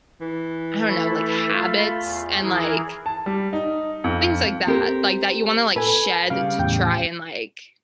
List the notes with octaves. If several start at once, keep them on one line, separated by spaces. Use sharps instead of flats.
E3
A3 A4 B5
F4
E2
E3 E4 G#4 A#4
A5
G3
D#4
F2
C4 G4 A#4
A4 B4 G#5
C#3 G3 F5
E2 A2 G5